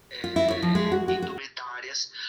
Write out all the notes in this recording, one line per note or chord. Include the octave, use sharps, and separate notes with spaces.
F4
E4
C#5
F3
G#3
F#4
F#4
F#4